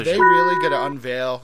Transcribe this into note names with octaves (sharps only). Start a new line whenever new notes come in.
F#4 B5 F#6 A#6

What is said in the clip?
Are they really going to unveil?